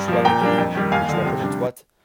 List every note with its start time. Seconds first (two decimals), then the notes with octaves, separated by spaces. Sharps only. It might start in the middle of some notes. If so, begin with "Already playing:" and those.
Already playing: G2
0.08 F3 A#3
0.25 A#2 G5 A#5
0.41 G3 A#3 D4
0.58 F2
0.75 D#3 G3
0.92 D#2 F5 G#5
1.09 D3 F3
1.26 C3
1.42 G3 D4